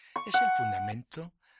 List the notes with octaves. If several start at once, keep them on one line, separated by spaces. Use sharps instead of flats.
C#6
F#5